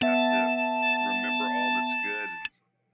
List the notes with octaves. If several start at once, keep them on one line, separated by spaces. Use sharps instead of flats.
B3 E5 A5